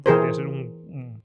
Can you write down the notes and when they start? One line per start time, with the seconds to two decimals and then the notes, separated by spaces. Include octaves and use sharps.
0.06 E3 G#4 A#4 C5